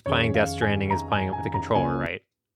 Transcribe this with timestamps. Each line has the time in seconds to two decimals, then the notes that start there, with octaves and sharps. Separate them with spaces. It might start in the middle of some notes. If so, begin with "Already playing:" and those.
0.06 F2 D#3 C#4 G#4 C#5
0.34 F5
0.62 G#5
0.90 A#5
1.12 G#5
1.33 G#5
1.54 A#5
1.75 C#2 C#3 A#3 C#4 F4 G#5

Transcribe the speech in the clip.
playing Death Stranding is playing it with a controller, right?